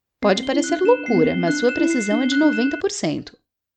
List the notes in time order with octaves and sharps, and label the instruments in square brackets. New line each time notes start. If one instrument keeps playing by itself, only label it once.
[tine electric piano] C4 [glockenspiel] C7
[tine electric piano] C4
[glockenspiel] G7
[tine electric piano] E4
[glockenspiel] F#6
[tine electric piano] D4
[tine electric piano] D4 [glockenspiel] E7
[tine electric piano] B3 [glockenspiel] C7
[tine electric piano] C4
[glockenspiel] G7
[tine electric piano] D4 [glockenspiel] F#6
[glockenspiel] E7
[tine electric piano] E4
[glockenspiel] C7
[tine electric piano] D4 [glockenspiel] G7
[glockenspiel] F#6
[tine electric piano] D4
[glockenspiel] E7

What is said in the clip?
Pode parecer loucura, mas sua precisão é de 90%.